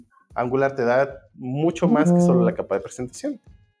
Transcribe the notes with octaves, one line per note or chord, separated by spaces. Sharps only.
F3
A#3
D4
F3